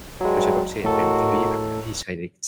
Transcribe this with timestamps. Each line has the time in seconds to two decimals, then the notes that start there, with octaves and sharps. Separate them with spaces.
0.21 G2 F#3 G#3
0.84 A2 G#3 A#3 F#4 A4